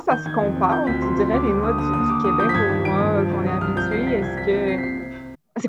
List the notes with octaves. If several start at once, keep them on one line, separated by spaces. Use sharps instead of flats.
D#3 G6
D#3 G#6
F2
F2
F3 G6
D2 B6
C3 C6
F3 C6
D2 D6
D2
D3 D#6
D3 D#6
D#2 D#6
D#2 D6
D3 D#6
F3 G6
B6
G2 G#6
D#3
D#3 D7
G2
F3
C2
F3 D#6
C2 F6
F3 G6
C2 C7
C2 B6
C2 G#6
F3 B6
C3
C3 C7
B6
C3 C7
C3